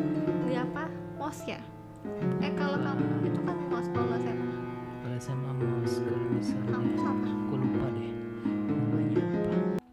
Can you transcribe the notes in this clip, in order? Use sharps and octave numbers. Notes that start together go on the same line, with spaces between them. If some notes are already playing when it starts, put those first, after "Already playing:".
Already playing: D3 D#3 F3 F#3
F3
G#3
F#3
G#3
F#3
D#3
D3
F3
F3
F3
B2
A#2
B2
A#2
G#2
G#2
A#2
G#2
G#2
G#2
A#2
G#2
D3
D#3
F3
G#3
F#3